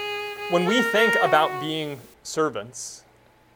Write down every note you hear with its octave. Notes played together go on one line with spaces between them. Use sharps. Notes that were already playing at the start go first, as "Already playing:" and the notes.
Already playing: G#4
G#4
A#4
A#4
F#4